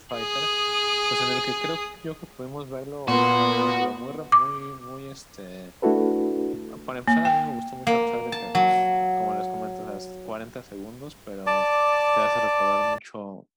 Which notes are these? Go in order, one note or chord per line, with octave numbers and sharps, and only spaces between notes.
G#4 D#6
A#2 B3 F#4 C6
D6
A3 D4 E4 F#4 A4 B4
A#3
G5
A#3
A5
F#3
D5 A5 D6